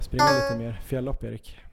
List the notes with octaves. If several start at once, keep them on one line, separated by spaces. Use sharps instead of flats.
D4
C#4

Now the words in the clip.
Springa lite mer fjällopp Erik?